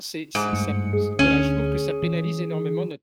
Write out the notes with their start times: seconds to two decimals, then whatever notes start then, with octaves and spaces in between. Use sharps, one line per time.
0.35 G#2
0.53 G2 A3 C#7
0.93 G#4
1.19 D2 C#4
2.03 E3